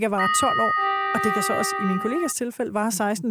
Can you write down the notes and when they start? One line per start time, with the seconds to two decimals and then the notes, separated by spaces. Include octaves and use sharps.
0.18 D#6 A#6 B6
0.79 G4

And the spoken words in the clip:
kan vare 12 år, og det kan så også i min kollegas tilfælde vare